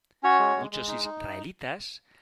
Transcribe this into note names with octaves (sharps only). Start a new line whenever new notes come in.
C#4 F#4 C#5
G#3
G#3
G#3
D#4
D#4